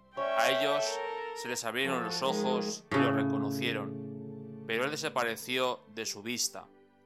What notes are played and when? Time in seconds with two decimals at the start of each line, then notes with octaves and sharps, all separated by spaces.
0.17 C#4 C#5 E5 G5
0.59 A4
0.89 A#4
1.82 F3 F#4 A4
2.24 D#3 F3 G#3
2.91 A2 C#3